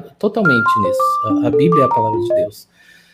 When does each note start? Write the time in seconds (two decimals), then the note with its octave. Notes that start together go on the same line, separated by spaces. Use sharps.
0.45 F6
0.66 C6
0.85 C5
1.00 D6
1.30 D4
1.53 A4
1.72 D6
1.91 A#5
2.14 F4
2.30 D#5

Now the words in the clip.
totalmente nisso. A, a Bíblia é a palavra de Deus.